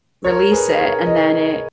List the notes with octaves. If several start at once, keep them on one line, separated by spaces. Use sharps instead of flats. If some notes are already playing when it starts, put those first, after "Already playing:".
A#4 C#5
G#4 B4
A#4 C#5
D#5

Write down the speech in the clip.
release it and then it